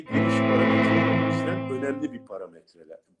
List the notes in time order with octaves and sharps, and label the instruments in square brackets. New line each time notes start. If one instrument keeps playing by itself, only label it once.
[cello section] A2 E3 [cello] C4